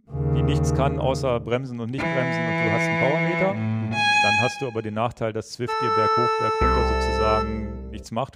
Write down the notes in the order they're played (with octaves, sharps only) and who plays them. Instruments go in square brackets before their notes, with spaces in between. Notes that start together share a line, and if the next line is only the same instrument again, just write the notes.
[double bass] D#2 C#3
[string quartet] E3
A2
G#5
[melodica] A4 E6
[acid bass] C2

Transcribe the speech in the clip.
die nichts kann außer bremsen und nicht bremsen und du hast einen Powermeter. Mhm. Dann hast du aber den Nachteil, dass Swift dir berghoch, bergunter sozusagen nichts macht.